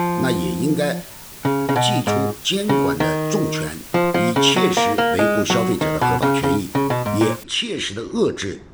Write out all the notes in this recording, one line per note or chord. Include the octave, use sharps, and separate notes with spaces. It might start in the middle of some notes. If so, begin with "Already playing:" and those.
Already playing: F3
C#3
C#3
B2
G#2
C#3
D#3
F3
F3
C#3
F#3
A#3
A#3
G#3
F#3
D#3
B2
C#3
C#3
C#3
B2
G#2
A#2